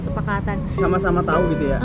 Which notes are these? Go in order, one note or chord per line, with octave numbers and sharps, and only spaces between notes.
G4
B4 D5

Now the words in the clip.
kesepakatan. Sama-sama tahu gitu ya? Eh,